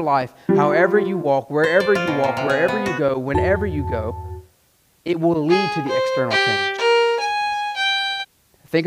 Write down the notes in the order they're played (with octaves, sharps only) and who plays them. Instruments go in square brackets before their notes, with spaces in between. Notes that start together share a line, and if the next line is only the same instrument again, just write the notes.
[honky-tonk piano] G3 [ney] F4
[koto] C5
D5
F4
B2
A#2
C3
G#4
B3
F#4
[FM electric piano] E2 G2 F#4 A5
[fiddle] G#4
C5
G4
A#4
G#5
G5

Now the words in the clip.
life, however you walk, wherever you walk, wherever you go, whenever you go, it will lead to the external change. Think